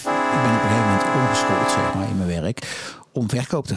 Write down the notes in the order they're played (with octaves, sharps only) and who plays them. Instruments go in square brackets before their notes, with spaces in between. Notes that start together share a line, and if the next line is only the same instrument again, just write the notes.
[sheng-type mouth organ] C4 D4 E4 G#4